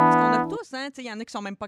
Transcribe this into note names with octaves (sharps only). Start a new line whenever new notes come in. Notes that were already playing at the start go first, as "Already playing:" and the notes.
Already playing: E3 B3 D4 E4